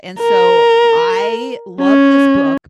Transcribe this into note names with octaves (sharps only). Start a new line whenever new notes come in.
A#4
C#4